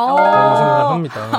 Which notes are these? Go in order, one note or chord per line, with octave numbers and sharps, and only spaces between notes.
F5
G#5
G#4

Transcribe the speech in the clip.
라고 생각을 합니다.